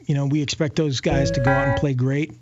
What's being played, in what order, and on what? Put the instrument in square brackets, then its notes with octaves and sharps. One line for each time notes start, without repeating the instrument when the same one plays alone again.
[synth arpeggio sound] G1 [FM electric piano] E3 [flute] C#5
[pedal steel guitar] C#4 [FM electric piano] G5 B5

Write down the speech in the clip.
You know, we expect those guys to go out and play great.